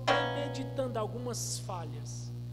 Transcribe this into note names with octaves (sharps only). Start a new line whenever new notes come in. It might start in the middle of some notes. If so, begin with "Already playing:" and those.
D#3 A#3 B3 C#4